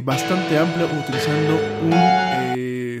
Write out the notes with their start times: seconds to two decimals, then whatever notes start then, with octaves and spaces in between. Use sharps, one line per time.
0.11 D3 E3 F#5
1.12 D#2 G#2 A4
1.92 F#3 F5 F#5 G#5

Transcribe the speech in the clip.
bastante amplia utilizando un eh,